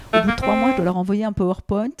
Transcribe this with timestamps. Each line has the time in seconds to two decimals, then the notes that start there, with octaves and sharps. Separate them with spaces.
0.13 A3
0.28 A#3
0.42 C4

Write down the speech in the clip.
Au bout de trois mois, je dois leur envoyer un PowerPoint.